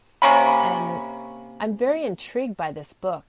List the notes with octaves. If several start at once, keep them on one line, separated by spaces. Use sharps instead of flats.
C3 A#3 C#4 B5